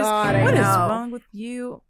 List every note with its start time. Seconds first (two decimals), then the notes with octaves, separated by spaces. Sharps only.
0.24 A#1 B2 D3 C4 E4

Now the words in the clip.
God, I What is know. wrong with you?